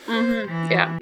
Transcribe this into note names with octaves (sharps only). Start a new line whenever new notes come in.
C5
E3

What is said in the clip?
Mm-hmm. Yeah.